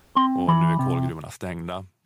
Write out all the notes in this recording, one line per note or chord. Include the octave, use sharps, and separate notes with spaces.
C4 C6
E3 B5
C3